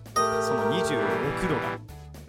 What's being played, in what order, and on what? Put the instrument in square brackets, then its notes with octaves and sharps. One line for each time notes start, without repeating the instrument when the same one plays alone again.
[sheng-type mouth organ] A3 G4 [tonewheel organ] A#4 [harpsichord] D#5
[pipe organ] B2 E3 G3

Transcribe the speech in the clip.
その26度が。